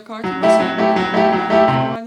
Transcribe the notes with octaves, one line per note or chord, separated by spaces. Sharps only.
F#3
A3 E4 G4
F#3
A3 E4 G4
F#3
A3 E4 G4
F#3
A3 E4 G4
C3